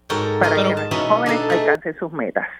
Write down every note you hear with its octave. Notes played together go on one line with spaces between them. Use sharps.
G#2 F#4 A4 A#4 C#5 G5
F4 F#4 A#4 D#5
A5
B2 C#4 D#4 E4 F#4 B4
D4 D#4 A4 B4
A3 G#4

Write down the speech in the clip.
para que nuestros jóvenes alcancen sus metas.